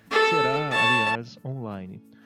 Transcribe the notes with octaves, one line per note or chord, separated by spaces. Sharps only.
A4
C#5 A5